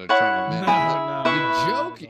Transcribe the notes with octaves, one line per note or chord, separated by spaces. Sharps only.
E4 C#5 F#5 C#6
E4 G#4 E5
E4 B4 E5 C#6